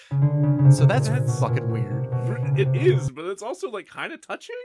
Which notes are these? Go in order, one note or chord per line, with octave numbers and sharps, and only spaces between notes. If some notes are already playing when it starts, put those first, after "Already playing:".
C#3
D3
C#3
C#3
C3
C3
A#2
A#2
B2
A#2
B2
C3
B2
C#3
C3
C3
B2
C3